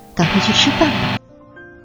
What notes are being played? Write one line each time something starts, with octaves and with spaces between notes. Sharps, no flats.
G2 B2